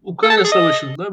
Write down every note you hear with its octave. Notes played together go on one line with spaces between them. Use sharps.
A4
A5
A4
G#4
D#5